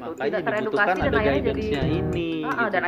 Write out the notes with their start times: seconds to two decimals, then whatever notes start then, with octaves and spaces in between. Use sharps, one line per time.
1.02 C#2 F#2
1.81 A#1 E2 B2 D#3